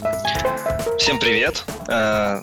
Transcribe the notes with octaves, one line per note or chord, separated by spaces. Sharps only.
E5
G#5
C5
E5
A#4
A#5
A#4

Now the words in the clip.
Всем привет